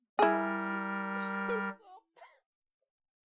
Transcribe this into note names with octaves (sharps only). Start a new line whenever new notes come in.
G3 E4 G#4 A#4